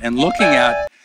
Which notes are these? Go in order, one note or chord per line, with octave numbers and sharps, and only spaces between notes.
F5
D5 E5 G5 G#5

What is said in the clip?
and looking at